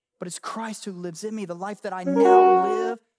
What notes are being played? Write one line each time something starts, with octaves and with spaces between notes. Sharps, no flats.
C#4
A#4
F#4